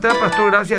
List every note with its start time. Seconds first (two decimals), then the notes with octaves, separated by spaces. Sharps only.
0.10 E4 B4 D5 B5
0.32 A5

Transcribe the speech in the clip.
tardes, pastor. Gracias